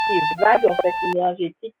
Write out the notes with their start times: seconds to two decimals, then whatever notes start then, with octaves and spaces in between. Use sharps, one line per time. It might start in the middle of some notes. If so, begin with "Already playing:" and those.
Already playing: A5
0.37 F5
0.53 G5
0.69 G5
0.84 A5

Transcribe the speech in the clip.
ces vagues en fait énergétiques